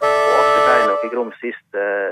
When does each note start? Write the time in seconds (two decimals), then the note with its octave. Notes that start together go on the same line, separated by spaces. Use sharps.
0.03 A4 D5 E5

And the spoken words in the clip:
Og at det ble noe grom siste,